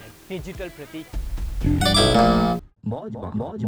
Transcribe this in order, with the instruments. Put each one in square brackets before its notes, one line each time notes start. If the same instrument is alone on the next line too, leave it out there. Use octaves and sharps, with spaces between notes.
[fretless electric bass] F1 D4
[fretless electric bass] G2 [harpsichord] D5 F#5
[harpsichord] B1 E4 D6
[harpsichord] A#1 A#2 [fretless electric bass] A3